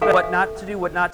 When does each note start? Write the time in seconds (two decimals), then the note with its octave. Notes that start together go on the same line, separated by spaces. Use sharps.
0.02 A4 B4 E5 F5 G#5 C#6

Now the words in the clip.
been what not to do, what not